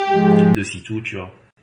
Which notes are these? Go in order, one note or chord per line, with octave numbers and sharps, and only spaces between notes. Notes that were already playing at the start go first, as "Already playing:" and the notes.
Already playing: G4
G#2 F3 G#3